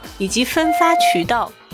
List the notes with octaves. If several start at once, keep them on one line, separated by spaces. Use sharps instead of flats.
F5